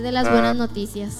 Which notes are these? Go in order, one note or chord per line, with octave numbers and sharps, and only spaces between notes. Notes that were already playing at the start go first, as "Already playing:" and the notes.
A#2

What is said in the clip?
de las buenas noticias.